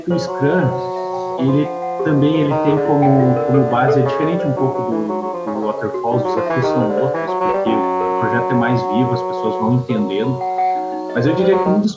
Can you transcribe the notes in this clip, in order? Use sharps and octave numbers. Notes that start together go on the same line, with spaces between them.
C#3 C5
F#3 C6
D#5
C5
D#5
E5
G5
B4
E3
F3 B5
F#5
F#5
G4
G4
B4
D#3 C#5
G#4
D3
E4
G5
F4
A#4
A4
D#5
A4
C#3 D#5
D#5
G3
C5
F#3 D4
F#3 B4
E3 D4
F#3 F#4
F#3 F#4
F3
C#3 D#5
C3
C#3 A#4
A#4
F#4
G3 D#4
F#3 G4
F3
E3 E5
D#3 G4
C5
D3
C5
E3 E5
F#3
E5
F#3
G3 B4
F#3 C#4
D#5
A#4
C6
A5
C5
F#5
F#5
A#4
B4
B4
B4
A#4
F3 A#4
F#3
A#5
B5
F#5
F#5
D#4
D#4
D#5
F3
F#3 C5
G3 C5
F#3
D#3 C5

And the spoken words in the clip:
que o Scrum, ele também ele tem como, como base, é diferente um pouco do, do Waterfall, os desafios são outros, porque o projeto é mais vivo, as pessoas vão entendendo, mas eu diria que um dos